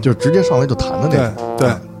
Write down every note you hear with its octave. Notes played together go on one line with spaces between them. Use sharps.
B4
C4
A#2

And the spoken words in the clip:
就直接上来就弹的那种，对对。啊